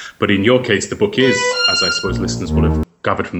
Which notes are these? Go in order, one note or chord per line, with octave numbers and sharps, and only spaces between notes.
B4
F6
A#1
D#2